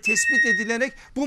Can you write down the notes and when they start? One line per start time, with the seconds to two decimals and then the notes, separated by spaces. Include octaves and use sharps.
0.06 E7
0.16 A#6
0.26 A#6